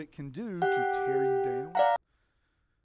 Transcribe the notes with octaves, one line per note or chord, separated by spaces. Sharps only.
G4 F#5
D5 F5 F#5 A#5